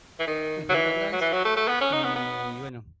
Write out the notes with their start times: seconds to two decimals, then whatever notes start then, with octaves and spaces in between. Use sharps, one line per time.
0.19 E3
0.27 D#3
0.69 F#3
0.74 E3
1.12 F#3
1.21 E3
1.32 F#3
1.45 A3
1.56 A3
1.68 B3
1.81 C#4
1.93 D#4
2.04 B3
2.16 B3